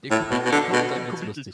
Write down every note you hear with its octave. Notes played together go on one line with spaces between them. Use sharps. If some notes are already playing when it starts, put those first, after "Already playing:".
A2
B2
B2
D3
B2